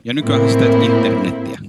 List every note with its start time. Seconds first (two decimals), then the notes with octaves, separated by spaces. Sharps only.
0.23 A2 A#3 C4 E4